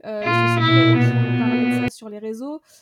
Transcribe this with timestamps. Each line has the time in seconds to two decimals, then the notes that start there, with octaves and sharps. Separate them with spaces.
0.23 A#2 F4
0.60 B2 E4
0.97 A#2 B3